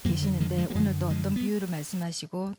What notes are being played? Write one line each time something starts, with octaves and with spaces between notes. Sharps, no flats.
F2 D3 F#3 A#3
D#3 F#3
F3 G#3
F3 G#3
A#3
F#2 D3 F3 G#3
F3 G#3
B3